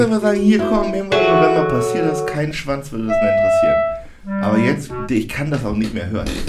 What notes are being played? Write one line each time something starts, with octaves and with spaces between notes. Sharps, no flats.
F#4
E4 C5
F#3 F#4 G#4 A4 E5
E5
G3
B2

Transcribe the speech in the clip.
einfach sagen, hier komm, irgendwann im November passiert das, kein Schwanz würde das mehr interessieren. Aber jetzt, ich kann das auch nicht mehr hören.